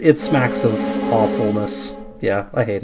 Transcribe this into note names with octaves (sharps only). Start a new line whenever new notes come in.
G#3 A3 C4 C#4 G#4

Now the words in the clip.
it smacks of awfulness. Yeah, I hate